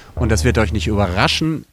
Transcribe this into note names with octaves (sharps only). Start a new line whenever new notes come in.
D#2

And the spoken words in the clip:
Und das wird euch nicht überraschen.